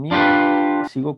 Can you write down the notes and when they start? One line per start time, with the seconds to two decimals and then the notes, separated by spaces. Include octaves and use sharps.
0.11 D4 F4 G4 B4